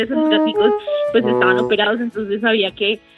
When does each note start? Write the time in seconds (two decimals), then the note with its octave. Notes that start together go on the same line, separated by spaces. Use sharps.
0.14 D#4
0.55 G#4
0.88 D5
1.22 B2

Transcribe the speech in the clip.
eso los gaticos pues estaban operados, entonces había que